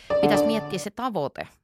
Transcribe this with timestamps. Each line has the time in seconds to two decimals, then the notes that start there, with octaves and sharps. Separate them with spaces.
0.10 D5
0.23 D3
0.35 D5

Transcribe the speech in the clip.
pitäisi miettiä se tavoite,